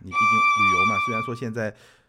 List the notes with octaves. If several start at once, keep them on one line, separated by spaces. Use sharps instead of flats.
D6